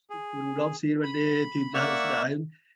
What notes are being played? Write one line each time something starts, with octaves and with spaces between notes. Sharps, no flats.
G#4
B5
A#3 D5 E5 F#5 C#6 E6